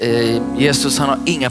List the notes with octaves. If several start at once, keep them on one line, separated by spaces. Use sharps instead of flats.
C#3 C#4
C#2
B3
C#2
B3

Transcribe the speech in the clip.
eh, Jesus han har inga